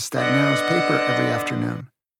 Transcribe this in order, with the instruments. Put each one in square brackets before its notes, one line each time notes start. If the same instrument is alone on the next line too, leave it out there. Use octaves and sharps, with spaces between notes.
[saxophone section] D3 B3 D4 [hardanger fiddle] D#5 F#5